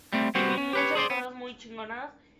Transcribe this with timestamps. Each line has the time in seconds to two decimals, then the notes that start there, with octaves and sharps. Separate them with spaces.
0.13 G3 A3 C4
0.35 G3 B3 C4 F#4 C5
0.58 C#4
0.73 G4 B4 C#5
0.95 G#4 C5 D5 C6
1.10 B3